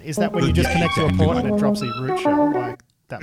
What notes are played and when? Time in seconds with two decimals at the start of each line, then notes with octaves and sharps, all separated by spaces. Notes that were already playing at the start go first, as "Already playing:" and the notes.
0.17 G#3
0.34 G#4
0.49 E2
0.65 G5
0.85 C#6
1.07 F#2
1.30 B3
1.43 G#3
1.81 E6
2.09 F#4
2.25 D4
2.54 F#4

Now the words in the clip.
Is that when the, you just yeah, connect exactly, to a port like, and it drops a root shell? Like that.